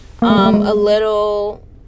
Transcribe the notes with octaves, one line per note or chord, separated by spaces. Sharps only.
A#3
A3
G3
A3
G#3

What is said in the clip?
Um, a little